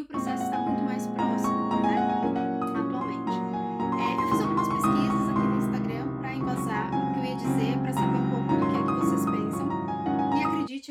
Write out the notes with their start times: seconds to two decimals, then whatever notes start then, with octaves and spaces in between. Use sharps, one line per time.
0.14 A#2 G#3 C4 C#6
0.27 F#5
0.40 F#5
0.53 G#5
0.66 A#2 G#3 C4
1.18 A#2 G#3 C4 A#5
1.44 C#6
1.71 A#2 G#3 C4 A#5
1.84 G#5
1.97 F#5
2.10 G#5
2.22 A#2 F#3 A#3 C#4 G#5
2.36 F#5
2.62 D#6
2.74 A#2 F#3 A#3 C#4 C#6
3.01 C6
3.27 A#2 F#3 A#3 C#4 A#5
3.53 G#5
3.79 A#2 F#3 A#3 C#4 A#5
3.92 C6
4.00 A#5
4.05 C6
4.18 C6
4.31 C#2 C3 D#3 C6
4.44 C#6
4.57 C6
4.70 C#6
4.83 C#2 C3 D#3 D#6
5.10 C#6
5.36 C#2 C3 D#3 C6
5.88 C#2 C3 D#3
6.40 C#2 C#3 F#3 C4 C#6
6.57 C#6
6.75 A#5
6.92 C#2 C#3 F#3 C4 G#5
7.45 C#2 C#3 F#3 C4
7.97 C#2 C#3 F#3 C4 A#5
8.49 G#2 D#3 F#3 C#4 F4 A#5
8.62 C6
8.75 C#6
8.88 D#6
9.01 G#2 D#3 F#3 C#4 F4 C#6
9.27 D#6
9.53 G#2 D#3 F#3 C#4 F4 C#6
9.70 A#5
9.88 G#5
10.05 G#2 D#3 F#3 C#4 F4 F#5
10.19 G#5
10.32 A#5
10.45 D#6